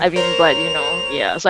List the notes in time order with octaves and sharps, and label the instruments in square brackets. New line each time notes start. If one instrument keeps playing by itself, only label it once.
[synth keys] A#4 C5 C#5 [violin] F7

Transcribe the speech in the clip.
I mean but you know yeah. So